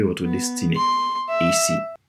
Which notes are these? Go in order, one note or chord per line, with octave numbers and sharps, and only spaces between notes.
B3
C6
E5